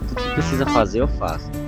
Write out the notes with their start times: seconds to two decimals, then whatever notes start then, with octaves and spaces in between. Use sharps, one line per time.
0.16 B3
0.38 E2
0.66 D4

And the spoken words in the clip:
Tudo que precisa fazer, eu faço.